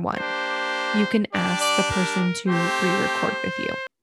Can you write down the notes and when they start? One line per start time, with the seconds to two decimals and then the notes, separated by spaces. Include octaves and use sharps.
0.17 A#3 D4 G4 C5
1.32 G3 D4 G4 D5
1.61 D5
1.90 A#4
2.47 A3 C4 G4 C5